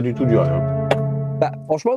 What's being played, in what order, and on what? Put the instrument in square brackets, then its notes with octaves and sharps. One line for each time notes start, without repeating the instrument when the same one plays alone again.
[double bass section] F2 C#3 A3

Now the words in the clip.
du tout du rêve. hein. Bah, franchement,